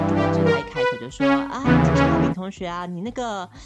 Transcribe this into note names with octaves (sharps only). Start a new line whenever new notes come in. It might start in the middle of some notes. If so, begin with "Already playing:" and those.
Already playing: G2 E3
G4
A#4
B4
C#4
D#2 C#3 E3 B3
C#4